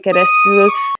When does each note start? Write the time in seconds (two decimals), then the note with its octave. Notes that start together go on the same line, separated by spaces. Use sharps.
0.12 D#6
0.63 D#6
0.69 C#6